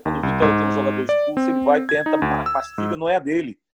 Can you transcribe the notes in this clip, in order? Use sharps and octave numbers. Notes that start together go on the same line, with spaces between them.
D#2
C2
G#2
D5
C4
G#6
D#4
D2
E6
G#2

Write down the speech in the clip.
Quando o Vitória tem um jogador expulso, ele vai, tenta, mastiga, não é a dele,